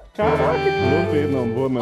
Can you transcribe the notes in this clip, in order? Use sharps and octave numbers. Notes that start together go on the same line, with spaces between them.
E2 D3 G3 A4
G4
G2 F3 A3
A4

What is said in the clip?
Caraca, que vou ver, não, vou não.